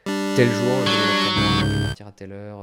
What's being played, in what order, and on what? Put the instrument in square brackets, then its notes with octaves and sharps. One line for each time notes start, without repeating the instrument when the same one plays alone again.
[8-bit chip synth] G3 D4
[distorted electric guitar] F#3
[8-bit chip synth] C2 G6 [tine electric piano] G#2 C#3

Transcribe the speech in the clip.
tel jour, j'ai mon entraînement et donc je vais partir à telle heure.